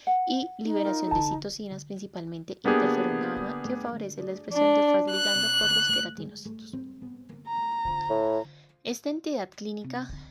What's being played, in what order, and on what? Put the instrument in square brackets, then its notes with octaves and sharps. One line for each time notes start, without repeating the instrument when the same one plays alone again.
[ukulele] F#5
[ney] D#4
[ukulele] F4 A#4
A4 A5
[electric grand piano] A#3 B3 D4 G4 G#4
[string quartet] D4
F#6
[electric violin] A#5
[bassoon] A2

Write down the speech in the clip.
y liberación de citocinas, principalmente interferón gamma, que favorece la expresión de faz ligando por los queratinocitos. Esta entidad clínica